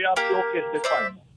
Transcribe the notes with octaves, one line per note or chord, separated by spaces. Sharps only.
A#3 G4 A#4
C5 D5 E5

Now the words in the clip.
ar fi o chestie faină.